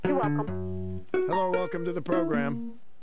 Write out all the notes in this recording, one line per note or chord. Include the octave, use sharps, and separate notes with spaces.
F#3
D3
F#2
F#4
A#5
A#4
E4
A#3